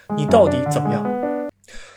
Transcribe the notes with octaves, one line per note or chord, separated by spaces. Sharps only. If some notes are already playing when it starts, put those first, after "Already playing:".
G#3
F#2
D4
D3
G#3
B3
D4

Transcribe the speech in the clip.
你到底怎么样？